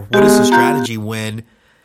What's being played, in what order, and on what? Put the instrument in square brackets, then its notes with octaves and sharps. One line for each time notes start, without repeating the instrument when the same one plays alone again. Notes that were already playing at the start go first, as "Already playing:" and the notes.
[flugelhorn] G#3 [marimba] B3 G4
[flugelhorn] F4 [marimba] A#5 F#6 G6